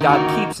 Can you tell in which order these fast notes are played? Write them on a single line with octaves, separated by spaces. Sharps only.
D#3 A#3 F#4 D#4